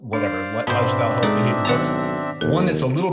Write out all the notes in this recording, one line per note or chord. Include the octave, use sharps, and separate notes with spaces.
D4 C5 D5 F5
G#2 B2 B3 C4 D4 C5 E5
G#3 D#4 A4 D5
B1 D#3 B3 F#5 A5 A#5
D#2 A4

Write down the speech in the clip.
whatever, lifestyle, health behavior books. One that's a little